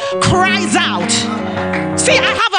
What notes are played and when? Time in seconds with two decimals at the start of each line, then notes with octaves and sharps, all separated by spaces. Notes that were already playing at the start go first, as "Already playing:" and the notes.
Already playing: C#5
0.12 F#3
0.30 G#2
0.47 G#2
0.67 G#2
0.84 G#2
1.03 A#3
1.21 G#2
1.39 F#2
1.56 F#2
1.75 D#3
1.93 F#2
2.11 F2 C5